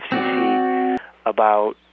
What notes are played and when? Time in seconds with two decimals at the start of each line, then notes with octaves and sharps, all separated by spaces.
0.12 C4 F#4 D5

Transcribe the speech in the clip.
FCC about